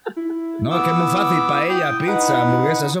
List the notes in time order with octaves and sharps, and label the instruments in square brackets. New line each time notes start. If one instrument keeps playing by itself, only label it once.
[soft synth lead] E4
[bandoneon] B3 D6 E6
G5 D#6
D#4 B4 F#5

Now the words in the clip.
No, es que es muy fácil. Paella, pizza, hamburguesa, eso